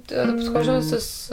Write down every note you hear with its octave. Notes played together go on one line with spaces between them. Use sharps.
A#3
D#3